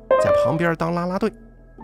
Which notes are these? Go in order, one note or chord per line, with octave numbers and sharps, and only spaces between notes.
C5
D#5
D5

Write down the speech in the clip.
在旁边当啦啦队。